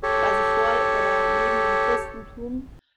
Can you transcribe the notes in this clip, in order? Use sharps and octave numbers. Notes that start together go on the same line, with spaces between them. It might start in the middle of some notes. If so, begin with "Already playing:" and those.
G4 A4 C#5